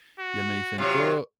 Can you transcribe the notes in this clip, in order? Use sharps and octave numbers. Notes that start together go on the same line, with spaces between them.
F#4
C3 F#3 F4